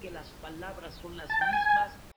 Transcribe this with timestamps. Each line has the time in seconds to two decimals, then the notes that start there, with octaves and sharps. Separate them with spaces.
1.30 A5
1.41 G5
1.53 G#5